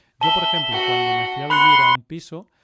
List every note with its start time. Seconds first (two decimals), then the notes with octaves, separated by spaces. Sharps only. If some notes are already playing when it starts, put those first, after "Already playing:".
0.21 E5 A5 G7
0.71 F#4
1.50 B5 C6 F#6 C#7